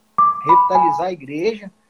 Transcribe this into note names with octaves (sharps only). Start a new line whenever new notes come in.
D6
B5
G#5